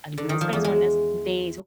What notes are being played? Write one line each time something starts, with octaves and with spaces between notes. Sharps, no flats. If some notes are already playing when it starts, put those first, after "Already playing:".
D3
D#3
F3
E2
G#3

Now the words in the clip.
algunas personas, de eso